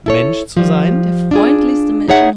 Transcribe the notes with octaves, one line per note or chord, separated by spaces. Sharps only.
E4 A4 C#5
F3 G3
D4 F4 G#4
D#4 G#4 C#5 E5 F#5